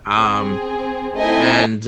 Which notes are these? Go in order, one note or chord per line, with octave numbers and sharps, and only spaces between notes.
C4 G#4
A3 C4 D#4 E4 D#5 G#5